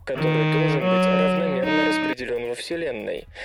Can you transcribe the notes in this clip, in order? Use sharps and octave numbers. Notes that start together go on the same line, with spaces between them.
D#3
F#3
D#4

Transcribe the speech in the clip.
который должен быть равномерно распределен во Вселенной.